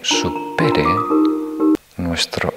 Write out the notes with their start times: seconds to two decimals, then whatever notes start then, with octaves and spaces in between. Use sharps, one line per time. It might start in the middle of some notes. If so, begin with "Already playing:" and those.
0.11 D4 F4 A#4 A#5
0.36 A#5
0.60 D4 F4 A#4 C6
0.72 A#5
0.85 D6
0.97 D#6
1.10 D#4 G4 A#4
1.60 D#4 G4 A#4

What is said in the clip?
supere nuestro